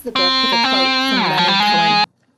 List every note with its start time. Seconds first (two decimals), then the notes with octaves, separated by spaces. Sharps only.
0.16 C4
0.52 A#3
0.64 C4
1.26 D#3
1.38 F3
1.48 G3
1.60 G#3